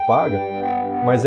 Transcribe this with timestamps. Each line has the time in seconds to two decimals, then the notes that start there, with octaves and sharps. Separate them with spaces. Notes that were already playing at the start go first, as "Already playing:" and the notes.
Already playing: G5
0.09 G2
0.23 G3
0.39 G2
0.54 B3
0.70 G2
0.85 B3
1.01 G3